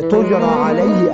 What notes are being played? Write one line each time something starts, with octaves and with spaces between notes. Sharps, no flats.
E3
F#3
G#3
A#3
B3
G#3
A#3
B3
D#4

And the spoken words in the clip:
تجرى عليه